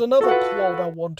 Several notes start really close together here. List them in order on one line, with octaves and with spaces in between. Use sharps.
A4 F#4 F4 F#5 B4